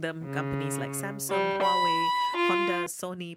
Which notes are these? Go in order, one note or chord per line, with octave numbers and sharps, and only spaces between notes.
C#3
G3
B5
F4